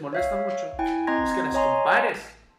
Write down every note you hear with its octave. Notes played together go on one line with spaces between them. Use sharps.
C#5 E5 F5
E4 G5 G#5
C4 D#5 A#5 C6 G#6 A#6
C#5 D#5 G#5 A#5 C6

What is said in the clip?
molesta mucho es que las compares